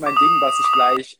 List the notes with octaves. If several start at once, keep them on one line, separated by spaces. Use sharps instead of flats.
D6
D#6
D6
D#6